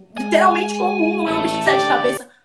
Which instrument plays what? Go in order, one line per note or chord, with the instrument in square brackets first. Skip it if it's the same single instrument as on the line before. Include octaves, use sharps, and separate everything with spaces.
[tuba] G#3 [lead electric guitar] G#5
[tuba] A1 [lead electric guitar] A3
[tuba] D3 [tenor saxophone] G4 [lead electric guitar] D5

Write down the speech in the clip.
literalmente comum, não é um bicho de sete cabeças.